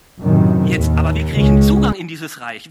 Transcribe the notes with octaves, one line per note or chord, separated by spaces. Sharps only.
F#2 A2 C3 D#3
D#2
C#2 G#3 C#4